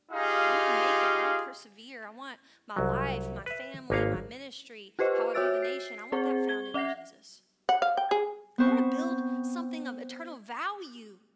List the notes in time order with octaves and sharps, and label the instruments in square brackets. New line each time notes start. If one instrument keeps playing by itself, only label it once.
[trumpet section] D#4 F4 G4 G#4 F5
[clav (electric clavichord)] C2 F#3
B4 E5
G#1 F3 A#3 B4 C#5 F5
[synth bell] F4 G4 B4 C5 D#5
F#4 C#5 E5 E6 A6 D7
C7
C4 G#4 C5 F#5
G#6 G7
C#4 E5 F#5 A#6 C7
[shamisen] F#5
F5
G5
G#4
[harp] B3 C4 C5 C#6